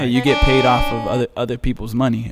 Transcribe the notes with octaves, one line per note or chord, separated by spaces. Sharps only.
B3
C#4 D4